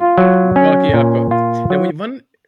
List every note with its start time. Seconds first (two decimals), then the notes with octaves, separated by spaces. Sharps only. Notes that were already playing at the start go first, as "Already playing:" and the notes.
Already playing: F4
0.18 F#3
0.56 C#4
0.94 A#2
1.31 F4
1.70 F#3